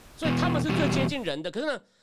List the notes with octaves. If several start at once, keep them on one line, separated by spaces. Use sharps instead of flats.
E2 B2
E2 B2 G3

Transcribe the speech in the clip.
所以他们是最接近人的，可是呢，